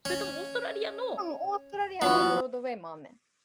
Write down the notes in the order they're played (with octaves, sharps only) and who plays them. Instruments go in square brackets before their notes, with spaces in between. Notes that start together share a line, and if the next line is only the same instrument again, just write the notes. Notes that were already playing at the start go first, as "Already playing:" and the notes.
[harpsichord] C#4
[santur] F3 F#3 E4 [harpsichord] B3